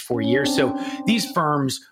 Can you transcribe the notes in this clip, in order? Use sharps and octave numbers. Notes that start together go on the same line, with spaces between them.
C#4
C#4
D4
C4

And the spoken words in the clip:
four years. So these firms